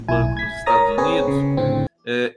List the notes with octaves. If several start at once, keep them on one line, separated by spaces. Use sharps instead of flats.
B1 E4 G#5
G#6 B6
A#4 C#5 A#5 D#6 A6 A#6
C4 G#4 B4 C#5
C#3
A2 D3 C4